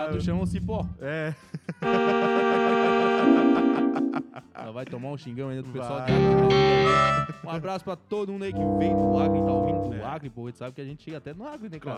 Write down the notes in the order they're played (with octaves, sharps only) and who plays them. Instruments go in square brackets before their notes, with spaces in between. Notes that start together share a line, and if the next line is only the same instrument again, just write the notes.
[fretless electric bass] D1 G#1 F#2 F3
[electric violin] A#3 G4
[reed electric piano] B3 C#4 E4
[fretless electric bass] C#2 [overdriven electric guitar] F3 [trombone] G4
[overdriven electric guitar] C#5 G5
[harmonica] D5 E5 E6
[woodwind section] C2 G2